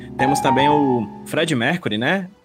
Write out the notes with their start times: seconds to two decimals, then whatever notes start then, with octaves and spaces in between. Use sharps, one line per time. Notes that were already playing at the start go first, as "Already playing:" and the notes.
Already playing: C#2 B2
0.19 G#5
0.28 G5
0.46 A#5
0.59 A5
0.71 G#5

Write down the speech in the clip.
Temos também o Fred Mercury, né?